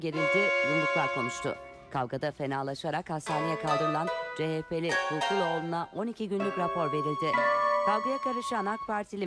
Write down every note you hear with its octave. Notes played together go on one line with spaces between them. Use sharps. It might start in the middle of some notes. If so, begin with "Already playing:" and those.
F4 C#5
A3 B3 C#5
D5 E5 D#6
B4
F#4 C#5 G5 A#5
C5 F5 G5 A#5
G4 C#5 E5 C#6
A#3 D5 B5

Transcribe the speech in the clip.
gerildi, yumruklar konuştu. Kavgada fenalaşarak hastaneye kaldırılan CHP'li Kulkuloğlu'na 12 günlük rapor verildi. Kavgaya karışan AK Partili